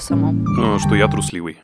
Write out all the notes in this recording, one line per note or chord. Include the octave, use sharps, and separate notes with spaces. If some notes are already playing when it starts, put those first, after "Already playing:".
Already playing: D6
A2 E3 G3 A#3 C#4
E2 D3 G3 D6
C#6
A#5
A5
E2 D3 G3 G5